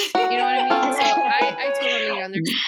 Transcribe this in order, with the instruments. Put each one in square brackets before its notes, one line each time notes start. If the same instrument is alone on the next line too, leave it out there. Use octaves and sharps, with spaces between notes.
[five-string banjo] F#4
[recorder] G5
[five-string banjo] C#4 F4 A4
[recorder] G#5
[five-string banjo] B4
[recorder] C#5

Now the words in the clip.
you know what I mean? So I, I totally understand.